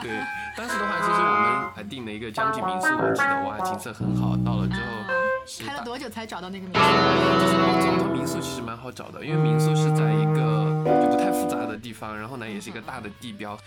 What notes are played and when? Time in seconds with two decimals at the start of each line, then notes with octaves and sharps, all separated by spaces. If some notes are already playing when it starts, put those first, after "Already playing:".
0.08 G5 G#5
0.68 E4 B4 C5
0.99 G#3
1.25 F#3 F5 C6
2.37 A3
2.62 F#3
2.83 D#4
2.99 A1
3.19 C#4
3.59 F#3
4.00 B1
4.73 A6
5.09 C5
6.75 F1 E3 F#3 G#3 A4 D6
9.25 D#3
10.86 B3 D4 F4